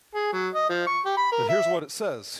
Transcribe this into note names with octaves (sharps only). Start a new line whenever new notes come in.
G#4
F#3
D#5
F3
C#6
G4
B5
A#4
E5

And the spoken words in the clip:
But here's what it says.